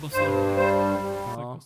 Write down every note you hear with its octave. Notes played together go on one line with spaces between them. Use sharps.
G2 C5
G3 C5
G3